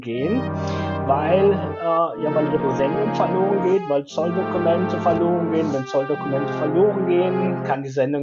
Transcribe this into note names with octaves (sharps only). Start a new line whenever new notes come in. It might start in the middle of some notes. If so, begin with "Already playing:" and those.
F#2 D#3 G3 D#5
C5
G#4
A4
C#3 F3 A#3 D#4 A4
G#4
G#4
G#2 F3 A3 G4
G4
C3 F3 G#3
G#4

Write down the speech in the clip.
gehen, weil äh, ja weil ihre Sendung verloren geht, weil Zolldokumente verloren gehen. Wenn Zolldokumente verloren gehen, kann die Sendung